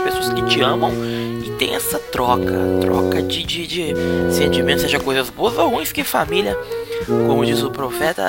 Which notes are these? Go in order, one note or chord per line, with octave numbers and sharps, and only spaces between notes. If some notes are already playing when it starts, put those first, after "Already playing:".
Already playing: F#4
A#2
G#4
A#4
A#4
B4
F#2
F2 B4
G#4
A#4
G#4
B4
A#4
A#4
A#2 G#4
A#4
G#4
F4
F#4
F4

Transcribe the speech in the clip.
pessoas que te amam e tem essa troca, troca de, de, de sentimentos, seja coisas boas ou ruins, porque família, como diz o profeta,